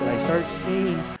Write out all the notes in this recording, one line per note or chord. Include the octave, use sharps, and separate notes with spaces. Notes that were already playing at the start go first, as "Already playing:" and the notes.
Already playing: C#3 F#3 A3 C#4 C#5
F#2 D#3 G#3 E5
E2 B2 F#3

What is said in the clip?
And I start seeing